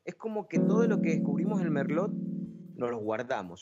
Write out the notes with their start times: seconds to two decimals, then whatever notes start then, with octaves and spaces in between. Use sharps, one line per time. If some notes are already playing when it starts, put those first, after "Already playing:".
0.55 E3 F#3 A3 C4